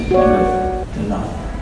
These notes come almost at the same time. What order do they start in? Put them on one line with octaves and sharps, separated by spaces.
F#4 C#5 D5 F#5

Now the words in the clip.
那个对吧？